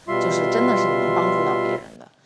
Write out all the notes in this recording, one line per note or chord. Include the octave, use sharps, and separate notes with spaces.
B2 G3 F4 E5 C6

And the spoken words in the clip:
就是真的是你能帮助到别人的，